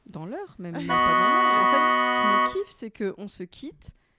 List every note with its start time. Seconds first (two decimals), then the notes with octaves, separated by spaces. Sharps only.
0.89 B3 F#4 D#5 B5 C#6 F#6